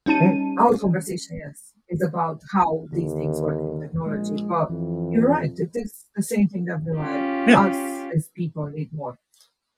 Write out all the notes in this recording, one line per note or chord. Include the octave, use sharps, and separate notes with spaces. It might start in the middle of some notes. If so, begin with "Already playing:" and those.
G3 C#4 D#4 A5 D#7
D#2 D3
A#1 G#3
F2 E3
C#4 F4 G4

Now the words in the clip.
Mm. Our conversation, yes, is about how these things work in technology. But you're right, it is the same thing everywhere. Yeah. Us as people need more.